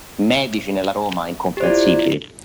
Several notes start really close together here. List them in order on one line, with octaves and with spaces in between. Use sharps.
G4 C5 D5 F4 E4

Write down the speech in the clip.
medici nella Roma incomprensibili.